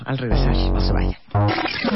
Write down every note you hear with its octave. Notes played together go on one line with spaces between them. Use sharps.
F#1
G#2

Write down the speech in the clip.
Al regresar, no se vayan.